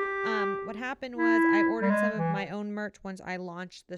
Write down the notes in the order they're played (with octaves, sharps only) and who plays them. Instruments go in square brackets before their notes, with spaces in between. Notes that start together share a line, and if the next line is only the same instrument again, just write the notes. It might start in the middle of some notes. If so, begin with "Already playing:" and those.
Already playing: [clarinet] G4
E4
G3
G#3
E3